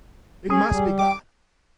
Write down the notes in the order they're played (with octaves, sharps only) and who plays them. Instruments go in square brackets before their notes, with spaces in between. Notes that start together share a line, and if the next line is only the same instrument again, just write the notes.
[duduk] C#4 [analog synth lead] G#4
[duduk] G3
[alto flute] G5 [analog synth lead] D6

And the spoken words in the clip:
it must be God.